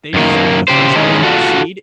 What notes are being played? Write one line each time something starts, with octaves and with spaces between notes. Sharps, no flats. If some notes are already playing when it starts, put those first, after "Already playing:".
F#2 D#3 A#3
C#3 G4 C5
D#3 E3 G#3 C#4 D#4
F4 F#4 A4